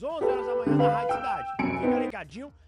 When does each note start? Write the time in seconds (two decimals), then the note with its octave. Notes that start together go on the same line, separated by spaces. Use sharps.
0.21 G4 A4 B4
0.66 D3 C4
0.79 B4 F5
1.09 G5 E6
1.59 F1 F#2 G#5 C#7 D7
1.83 B3 C4 D#4